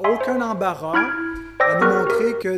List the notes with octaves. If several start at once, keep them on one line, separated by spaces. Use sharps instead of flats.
E5 G#5 C6
C5
E4 B5 F6 G#6 D7
C5 D5 G5 D6 E6 A#6
B3 G#4 A#4 C#6 F6 F#6
G4 A#4